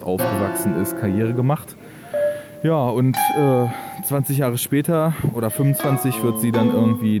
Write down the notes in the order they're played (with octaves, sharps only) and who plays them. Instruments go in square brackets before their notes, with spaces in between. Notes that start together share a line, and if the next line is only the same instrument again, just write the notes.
[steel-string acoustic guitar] E3 F3 C#4 F4 F#4
[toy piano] D5
[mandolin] G5 G#5
[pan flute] D#5
[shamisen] E4 F#4 [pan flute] D#6
[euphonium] A2 [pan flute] C6
[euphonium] B3 [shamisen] A4 [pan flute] C#6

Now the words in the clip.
aufgewachsen ist, Karriere gemacht. Ja, und äh, 20 Jahre später oder 25 wird sie dann irgendwie